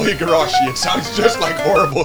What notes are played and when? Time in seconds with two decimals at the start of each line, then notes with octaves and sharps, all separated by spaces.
0.05 F5
0.28 D#5
0.39 F#4
0.53 F#5
0.67 C#6
0.82 G#5
1.05 A#3
1.22 F5
1.34 C4
1.46 E4
1.59 D4
1.76 D#6